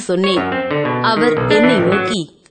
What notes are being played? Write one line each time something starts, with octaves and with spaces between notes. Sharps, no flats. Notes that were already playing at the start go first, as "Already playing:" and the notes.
C#5
F#2
C4
D3
B2
D#3
B1
D4
E3
A1
F#3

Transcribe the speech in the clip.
சொன்னேன். அவர் என்னை நோக்கி